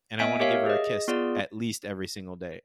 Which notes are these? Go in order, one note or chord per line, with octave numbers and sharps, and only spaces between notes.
B3 D#5 E5 G#5 B6 D7
G4 A#4 C#5 E5 F5
G#4 D#5
B3 F4 G#4 D5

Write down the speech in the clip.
And I want to give her a kiss at least every single day.